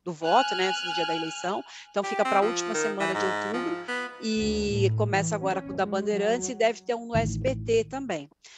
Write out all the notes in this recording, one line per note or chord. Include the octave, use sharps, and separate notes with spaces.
G#5 F6 F#6
G4
C4
F3
D#3
E3
G#2
F3
B3
D2
A2
E3
C#4
G#3
F#3
A1 A2 D#3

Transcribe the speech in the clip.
do voto, né? Antes do dia da eleição. Então fica para a última semana de outubro outubro, e começa agora com o da Bandeirantes e deve ter um no SBT também.